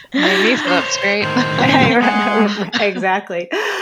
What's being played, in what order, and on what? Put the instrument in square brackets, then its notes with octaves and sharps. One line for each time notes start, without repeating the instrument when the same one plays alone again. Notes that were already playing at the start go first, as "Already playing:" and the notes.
[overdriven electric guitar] C5 C#5
[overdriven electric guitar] A2 D#3 [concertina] C5
[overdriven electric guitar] G#3 [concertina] G#4 F#5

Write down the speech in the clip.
My knee up straight. exactly.